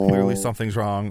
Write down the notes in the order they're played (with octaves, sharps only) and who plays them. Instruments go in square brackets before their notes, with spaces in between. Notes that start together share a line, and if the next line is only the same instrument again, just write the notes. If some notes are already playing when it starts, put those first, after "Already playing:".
Already playing: [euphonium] G2